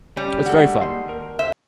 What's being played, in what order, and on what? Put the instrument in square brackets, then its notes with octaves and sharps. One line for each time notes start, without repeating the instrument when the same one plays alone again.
[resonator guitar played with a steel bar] G3 [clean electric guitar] C#4
[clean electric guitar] D3 G#3 A3 [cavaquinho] F#4 A4
[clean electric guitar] A#3 D#4 C6
D#2 A#4
[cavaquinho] C5 [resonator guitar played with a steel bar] E5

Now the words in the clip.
It's very fun.